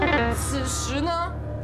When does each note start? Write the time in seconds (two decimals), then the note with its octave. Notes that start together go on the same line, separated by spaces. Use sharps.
0.02 D4
0.07 F4
0.13 D4
0.18 A#3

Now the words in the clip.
此时呢，